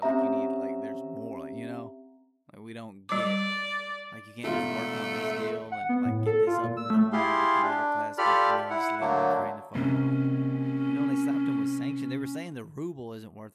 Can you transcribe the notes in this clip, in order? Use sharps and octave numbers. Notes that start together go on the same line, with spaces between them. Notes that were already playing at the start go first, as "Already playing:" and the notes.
C4 C#4 G4 E5 A#5
G3 D5 D6
E1 A3 F4
F#5
B3
A2
A4
F4
A#2
E6
A3
E4 F4 G4 G#4 F5 C6
D4
F4 G4 A4 D5 B5 F6
E4 F#5
D3 F#3 A3 A#3
C3 A#3 C#4